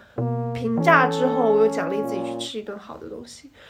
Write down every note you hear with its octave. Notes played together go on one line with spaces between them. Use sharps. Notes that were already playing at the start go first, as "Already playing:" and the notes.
B2 A#3
E3 C#4 A4
A#2